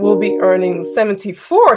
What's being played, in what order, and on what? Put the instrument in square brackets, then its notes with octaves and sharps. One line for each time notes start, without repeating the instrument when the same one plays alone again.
[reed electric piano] D4 F#4 A#4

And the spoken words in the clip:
will be earning 74